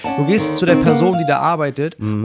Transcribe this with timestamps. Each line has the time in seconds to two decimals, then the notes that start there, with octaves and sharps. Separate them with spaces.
0.04 C#4 D5 F#5 A5
0.38 D#2 A#2 D3 D#3
0.67 A#2 D#3 C4 D#4
0.86 A#3 B3 F#5
1.13 F5